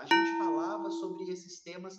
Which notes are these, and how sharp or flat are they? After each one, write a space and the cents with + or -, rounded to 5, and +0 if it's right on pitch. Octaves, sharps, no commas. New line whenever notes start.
E4 +20 A#5 -20